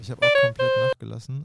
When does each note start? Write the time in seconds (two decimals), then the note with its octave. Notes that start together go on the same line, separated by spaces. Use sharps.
0.22 D5
0.35 C#5
0.59 C5